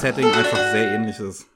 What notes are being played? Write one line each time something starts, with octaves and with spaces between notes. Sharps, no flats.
A4
F#4
D4
F#4